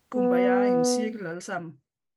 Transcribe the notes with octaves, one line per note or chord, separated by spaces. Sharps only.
B3